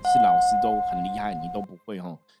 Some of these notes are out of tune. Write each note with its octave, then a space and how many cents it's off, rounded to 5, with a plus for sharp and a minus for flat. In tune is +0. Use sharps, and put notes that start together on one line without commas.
F#5 -30